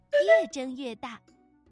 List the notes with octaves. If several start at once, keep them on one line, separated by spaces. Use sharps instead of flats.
D5
E5